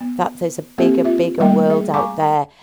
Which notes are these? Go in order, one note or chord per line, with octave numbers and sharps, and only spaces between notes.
B3
A#3 C4 G4 A4 E5
F4 E5
G3 A3 A#3 D#5 E5 G5
G#4 E5
F5 G#5 A#5 C#6 D6